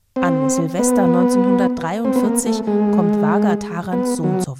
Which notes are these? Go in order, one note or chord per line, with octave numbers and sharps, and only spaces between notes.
C4
B3
C4
B3
A#3
A3
G#3
B3
F#3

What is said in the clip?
An Silvester 1943 kommt Vaga Tarans Sohn zur